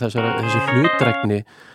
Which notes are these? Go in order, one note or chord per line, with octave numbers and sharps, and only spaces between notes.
C4 F#4 A#4
C#3 G#4 C5
C#4 A#4 C#5
C5 D#5
C#4
C#5 F5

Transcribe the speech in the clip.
þessar, þessi hlutrækni